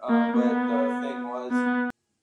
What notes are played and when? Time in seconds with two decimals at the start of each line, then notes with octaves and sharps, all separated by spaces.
0.09 A#3
0.38 B3
1.51 B3